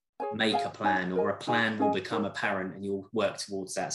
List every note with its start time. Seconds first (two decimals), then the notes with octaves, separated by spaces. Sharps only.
0.20 G#4 C#5 G#5
0.52 G#4 F5 G#5
0.84 D#4 C#5 G#5
1.15 A#4 D#5 G#5
1.47 D#4 G#4 F5 G#5
1.79 C#4 G#4 D#5 G#5
2.11 D#4 A#4 C#5 A#5
2.43 D#5 G#5